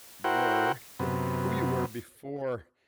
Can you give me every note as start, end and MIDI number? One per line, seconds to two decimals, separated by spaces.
0.24 0.72 64
0.24 0.72 66
0.24 0.72 70
0.24 0.72 72
0.24 0.72 78
0.24 0.72 79
1.00 1.86 42
1.00 1.86 48
1.00 1.86 59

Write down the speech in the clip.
were, who you were before